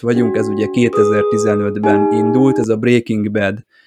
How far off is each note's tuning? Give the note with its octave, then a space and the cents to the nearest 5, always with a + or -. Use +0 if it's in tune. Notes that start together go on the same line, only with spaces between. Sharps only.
C#4 +40 F#4 +20
G#4 +0 B4 +0 D#6 +0
D#4 +0 G4 +40 G#5 +25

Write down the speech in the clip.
vagyunk. Ez ugye 2015-ben indult, ez a Breaking Bad